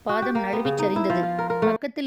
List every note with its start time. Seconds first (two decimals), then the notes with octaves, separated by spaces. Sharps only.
0.09 F#4
0.22 G4
0.35 A#3
0.53 B3
0.65 C#3
0.79 D#4
0.96 E4
1.10 F3
1.23 F4
1.38 A#4
1.50 A#4
1.62 A3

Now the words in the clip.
பாதம் நழுவிச் சரிந்தது. பக்கத்தில்